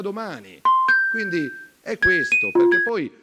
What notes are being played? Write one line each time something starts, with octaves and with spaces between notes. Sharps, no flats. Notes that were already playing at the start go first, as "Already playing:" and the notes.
C6
G6
G#6
D#7
F4
G#6